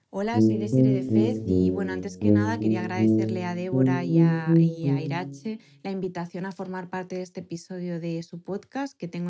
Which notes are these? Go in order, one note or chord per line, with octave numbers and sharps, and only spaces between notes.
A2
C3
A2
F#2
G#2
A2
A2
C3
E3
E3
C#3